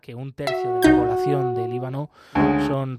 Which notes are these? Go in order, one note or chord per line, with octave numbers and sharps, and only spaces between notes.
F#4 E5
C2 D#4 G6
D2 C#3 G#3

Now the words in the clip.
que un tercio de la población de Líbano son